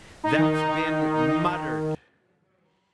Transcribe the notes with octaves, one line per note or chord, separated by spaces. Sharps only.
D#4
D#3
D#4
D#4
D#3
D#3
D#4
D#4
D#3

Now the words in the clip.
that's been muttered.